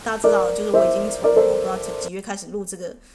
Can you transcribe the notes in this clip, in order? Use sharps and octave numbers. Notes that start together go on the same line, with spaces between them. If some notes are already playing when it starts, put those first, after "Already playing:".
A#4 D5
C5 E5
A#4 D5
A4 C5